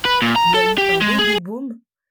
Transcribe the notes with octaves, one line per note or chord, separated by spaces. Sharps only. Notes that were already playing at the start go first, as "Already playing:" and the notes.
B4
A#2
A#5
A4
G4
G#3
G#4